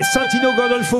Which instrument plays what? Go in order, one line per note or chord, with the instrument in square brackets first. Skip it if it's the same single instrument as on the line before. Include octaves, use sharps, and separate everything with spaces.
[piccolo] G5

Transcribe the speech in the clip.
Santino Gandolfo,